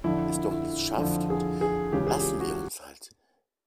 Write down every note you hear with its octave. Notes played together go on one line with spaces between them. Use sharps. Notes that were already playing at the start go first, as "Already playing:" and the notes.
F2 D3 F3 E4
E4
F2 D3 F3
G#4
G#4
C#2 C#3 E3 G4
G#4
G4
F#4